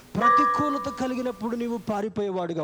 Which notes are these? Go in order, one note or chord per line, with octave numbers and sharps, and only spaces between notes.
B4 D6 G#6 A#6